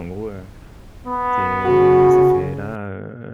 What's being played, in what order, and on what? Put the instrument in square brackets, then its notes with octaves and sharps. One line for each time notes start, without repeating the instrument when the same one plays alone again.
[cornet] B3
[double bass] C#3 [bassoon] F#4